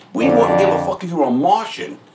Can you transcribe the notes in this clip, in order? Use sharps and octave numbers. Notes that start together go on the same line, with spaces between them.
F2 D3 D5